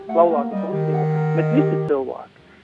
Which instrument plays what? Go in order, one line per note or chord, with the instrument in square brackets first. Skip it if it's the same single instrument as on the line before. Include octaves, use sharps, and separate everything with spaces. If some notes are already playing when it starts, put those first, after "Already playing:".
Already playing: [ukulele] G4
[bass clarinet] A3 [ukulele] F#5
[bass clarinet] A#3 [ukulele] A#4
[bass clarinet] G3 [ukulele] D#5
[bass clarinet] D#3 [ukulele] G4
[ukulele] F#5
A#4
D#5
G4